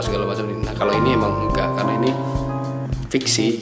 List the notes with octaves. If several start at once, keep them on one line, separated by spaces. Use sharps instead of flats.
A3
C4 A#4 D5
C#3 E4 C6
G#4